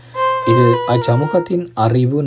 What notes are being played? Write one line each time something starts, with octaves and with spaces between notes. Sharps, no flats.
C5
C5
B4
A#4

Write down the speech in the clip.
இது அச்சமூகத்தின் அறிவு